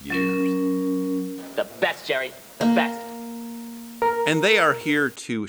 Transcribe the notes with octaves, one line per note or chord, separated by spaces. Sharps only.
F#3 C#4 A#4
A#3
A#4